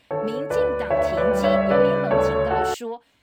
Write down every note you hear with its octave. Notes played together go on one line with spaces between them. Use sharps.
D3 A4 C#5
D2 B4 D5
D2 C#5 E5
B4 D5
G3
C#5 E5
C#3 B4 D5
D2 A4 C#5
F#4 A4